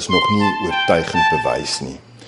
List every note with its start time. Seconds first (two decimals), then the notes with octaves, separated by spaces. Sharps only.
0.10 C6
0.40 A5
0.70 G5
1.14 A5